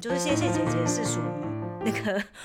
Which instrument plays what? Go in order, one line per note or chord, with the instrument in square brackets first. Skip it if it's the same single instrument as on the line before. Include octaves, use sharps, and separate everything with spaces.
[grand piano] F3
A2 D#4
F4
F3
D#4
A#2 D#4
F3 D4
A#2
F3
A2
F3
A2 G4